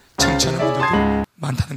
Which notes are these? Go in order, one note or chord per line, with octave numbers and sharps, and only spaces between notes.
C#2 C#3 C5 F5 F6 A6
C3
E4 G#4 C#5 D5 E5
A5 C6 D#6 G#6 C7
C#2 G#2 G#3 B5 F#7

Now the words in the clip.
청취하는 분들도 많다는